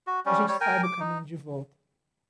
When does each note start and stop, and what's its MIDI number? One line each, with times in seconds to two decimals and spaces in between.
0.07 0.20 66
0.26 0.46 55
0.26 0.46 61
0.48 0.57 55
0.48 0.57 73
0.61 0.81 70
0.61 0.81 79
0.61 0.81 80
0.83 1.00 86
1.00 1.18 63